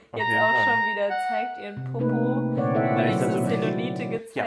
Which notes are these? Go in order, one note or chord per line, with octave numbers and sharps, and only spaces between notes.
A#5
F#5
C3
C3 A3 A#3 C4 D#4 B4
A#2 D3 C4 C#5 D5 F#5
E4 A4 C5 E5 F#5
F#3
F#3 D5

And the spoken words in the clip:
Jetzt auch Fall. schon wieder zeigt ihren Popo, nur weil ich so, so Zellulite gezeigt habe.